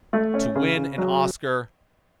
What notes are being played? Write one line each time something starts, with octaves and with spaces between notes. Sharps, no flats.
A3
C#4
C#3
C#3
F#3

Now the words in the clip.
to win an Oscar